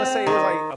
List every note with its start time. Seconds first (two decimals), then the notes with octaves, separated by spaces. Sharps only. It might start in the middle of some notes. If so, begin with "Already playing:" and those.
Already playing: C4
0.26 D#3